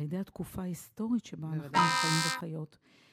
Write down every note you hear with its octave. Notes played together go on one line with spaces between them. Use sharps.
C4 A#5 B5 D#6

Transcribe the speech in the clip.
ידי התקופה ההיסטורית שבה בוודאי. אנחנו חיים וחיות.